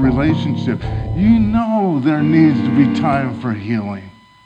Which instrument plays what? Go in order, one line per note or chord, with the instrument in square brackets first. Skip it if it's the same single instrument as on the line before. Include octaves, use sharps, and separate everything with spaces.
[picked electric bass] E1 D2
G#2 C#3 F3 A#3
D#1 G#1 A2
[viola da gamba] G2 A#3